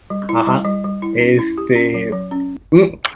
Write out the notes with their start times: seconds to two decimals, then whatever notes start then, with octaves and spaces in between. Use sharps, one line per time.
0.10 G3
0.29 E4
0.47 G3
0.65 G3
0.84 G3
1.02 E4
1.20 C#4
1.39 E4
1.58 G4
1.75 C#4
1.94 F#3
2.12 F#3
2.31 C#4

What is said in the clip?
Ajá. Este. Mm,